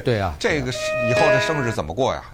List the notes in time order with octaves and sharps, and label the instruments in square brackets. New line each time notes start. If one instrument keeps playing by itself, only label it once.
[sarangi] D#5
[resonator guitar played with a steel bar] G#3 E4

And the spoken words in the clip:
对呀，这个是以后这生日怎么过呀？